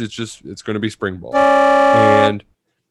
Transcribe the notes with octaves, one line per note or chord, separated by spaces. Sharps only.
C#4 D5